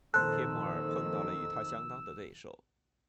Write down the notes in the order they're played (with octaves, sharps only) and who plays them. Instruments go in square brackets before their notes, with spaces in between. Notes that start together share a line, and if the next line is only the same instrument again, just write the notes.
[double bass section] A#1 F2 D#3 [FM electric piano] A4 C5 [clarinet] E6 [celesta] F#6